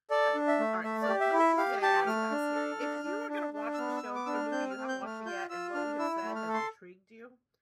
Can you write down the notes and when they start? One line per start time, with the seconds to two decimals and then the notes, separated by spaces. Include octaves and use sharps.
0.11 A4 D5
0.35 D4
0.48 E5
0.60 A3
0.84 A3 E5
1.03 D5
1.09 G4
1.21 E5
1.33 E4
1.39 E5
1.58 G4 F5
1.82 G4 A5
2.07 A3 F6
2.31 D4
2.55 A4
2.80 D4
3.05 D4
3.29 D4
3.54 D4
3.74 E6
3.78 B3 F6
3.97 E6
4.03 B3
4.15 D6
4.26 D4 E6
4.34 F6
4.52 C4 G6
4.70 F6
4.77 C4
4.89 G6
5.01 A3
5.07 F6
5.26 F4 G6
5.50 F4 E6
5.74 D4 F6
5.99 E4 E6
6.17 E6
6.24 A3
6.36 F6
6.48 A4
6.54 C6